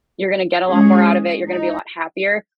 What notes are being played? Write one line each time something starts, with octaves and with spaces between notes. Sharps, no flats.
G#3 C#4 G#4
D#4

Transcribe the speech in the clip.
you're going to get a lot more out of it. You're going to be a lot happier.